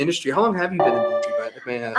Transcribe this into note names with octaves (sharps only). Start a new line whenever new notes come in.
D5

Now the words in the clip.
industry. How long have you been in the industry? I- if I ask?